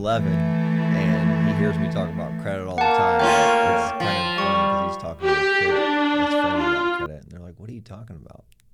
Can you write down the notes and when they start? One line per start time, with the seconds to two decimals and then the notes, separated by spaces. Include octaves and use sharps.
0.12 E3 A3
2.78 A#3 F#5 A5
3.19 A3 C#4 F4 G5
4.00 F3
4.38 G3 C#6
5.25 G4
5.73 D4
6.59 F4